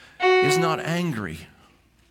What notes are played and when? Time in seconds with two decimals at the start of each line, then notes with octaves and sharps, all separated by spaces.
0.21 F#4